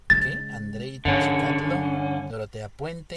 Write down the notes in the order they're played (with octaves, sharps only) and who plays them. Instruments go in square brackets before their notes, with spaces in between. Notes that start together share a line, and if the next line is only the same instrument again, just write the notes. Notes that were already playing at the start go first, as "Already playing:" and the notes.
[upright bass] C#3 G#3 [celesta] A6
[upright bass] G2 [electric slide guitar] D3 C#4